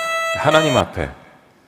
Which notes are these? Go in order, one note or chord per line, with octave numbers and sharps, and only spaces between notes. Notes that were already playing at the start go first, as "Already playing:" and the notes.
Already playing: E5
D#5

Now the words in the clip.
하나님 앞에.